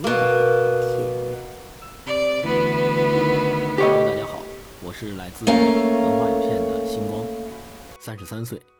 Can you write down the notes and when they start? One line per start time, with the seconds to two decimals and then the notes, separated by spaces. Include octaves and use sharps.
0.04 B2 A#3
2.06 C3 D5
2.43 D2 E3 B3
3.14 D#3
3.78 A3 G4 C#5 D#5
5.47 A3 A#3 C#4